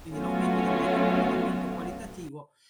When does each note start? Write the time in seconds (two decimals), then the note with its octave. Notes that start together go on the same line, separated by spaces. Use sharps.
0.12 F#3 A3 B3 C#4 F4 F#4